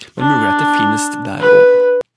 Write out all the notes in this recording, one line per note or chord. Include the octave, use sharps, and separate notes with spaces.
D4
B4